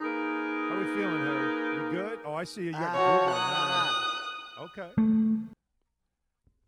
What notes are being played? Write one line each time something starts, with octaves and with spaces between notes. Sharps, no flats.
A#3 D#4 G#4 A#4 B4
F#4 C#5
D#6 F#6
A3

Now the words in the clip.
How are we feeling, Harry? You good? Oh, I see you. You got your groove on now. Ah. Okay.